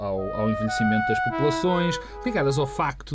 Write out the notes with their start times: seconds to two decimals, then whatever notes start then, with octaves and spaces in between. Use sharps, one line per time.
0.18 D#5
0.68 F#5
1.31 E4
1.67 B4
2.09 G#4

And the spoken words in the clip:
ao, ao, envelhecimento das populações, ligadas ao facto